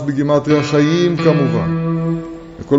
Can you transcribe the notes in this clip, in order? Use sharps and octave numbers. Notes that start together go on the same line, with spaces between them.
D3
E3